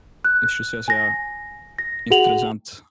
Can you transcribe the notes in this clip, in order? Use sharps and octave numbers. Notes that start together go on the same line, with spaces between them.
F#6
G#5 A#6
A#6
F#4 G#4 F#5 F7 F#7